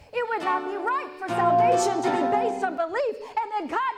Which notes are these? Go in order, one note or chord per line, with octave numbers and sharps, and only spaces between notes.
D4 F#4 A4
A#2 F3 F4 F#4 G#4
B2 E4
F#4 G4 A4
G3 B3 C4 F4 A4 A#4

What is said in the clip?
It would not be right for salvation to be based on belief and then God